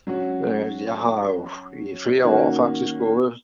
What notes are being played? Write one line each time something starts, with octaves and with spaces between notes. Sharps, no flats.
F#3 C#4 F#4
D#3 A#3 C#4 F#4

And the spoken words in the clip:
Øh, jeg har jo i flere år faktisk gået